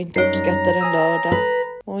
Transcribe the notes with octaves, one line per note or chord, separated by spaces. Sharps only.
F#2 G3 D#4 C#5 A#5 C7
G#5 D#6 E6
B4